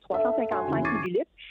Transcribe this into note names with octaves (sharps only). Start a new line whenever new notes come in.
A4 E5
F#4 G#5 C6
C#3 E3
C#6 D6 G#6 A6 C7 D#7